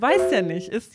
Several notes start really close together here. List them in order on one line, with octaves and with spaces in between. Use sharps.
C5 F#4 E5